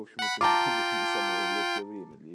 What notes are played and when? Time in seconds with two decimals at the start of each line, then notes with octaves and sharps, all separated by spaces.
0.19 F#5 B5
0.41 F4 G5 A5 A#5 D6